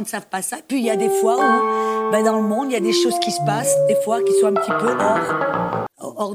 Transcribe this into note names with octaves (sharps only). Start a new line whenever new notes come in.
G4
A3 G5 C#6 G6
F4
F5
D3
C#5
G4
E5
D#3
B2
G2
E3
D#3
C#4
A#1
A1